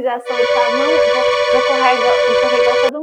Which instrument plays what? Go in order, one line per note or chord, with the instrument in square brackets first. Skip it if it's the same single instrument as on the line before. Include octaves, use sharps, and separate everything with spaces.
[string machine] B4 D5 C#6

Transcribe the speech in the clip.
já soltar a mão, vou, vou correr, igual, correr igual todo